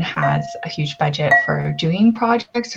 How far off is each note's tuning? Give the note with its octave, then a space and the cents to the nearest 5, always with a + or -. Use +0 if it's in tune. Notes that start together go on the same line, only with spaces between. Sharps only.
F5 -30
F5 +5